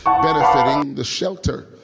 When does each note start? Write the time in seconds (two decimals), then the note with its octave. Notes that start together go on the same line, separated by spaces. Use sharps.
0.06 F#5 A5 C#6
0.40 B4 F5 F#5 A5 B5 D6
0.67 E5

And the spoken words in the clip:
benefiting the shelter